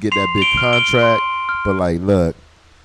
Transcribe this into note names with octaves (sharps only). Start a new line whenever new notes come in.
C6 C7 F7
F7
D7 G7
F6
D7 G7
C6
F6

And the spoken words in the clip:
get that big contract. But like, look,